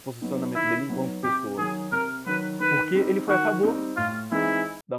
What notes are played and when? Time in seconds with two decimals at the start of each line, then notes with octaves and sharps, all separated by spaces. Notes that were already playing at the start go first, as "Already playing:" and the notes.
0.21 F#3 B3 D#4
0.55 D#3 E4
0.89 F#3 B3 D#4
1.24 C3 G4
1.57 D#3 F#3 G#4
1.92 C3 A#4
2.26 D#3 F#3 B4
2.60 D#3 B4
2.95 G3 C4 D#4
3.28 D#3 F#4
3.63 G3 C4 D#4
3.97 A2 F4
4.31 E3 G#3 C4 D#4 E4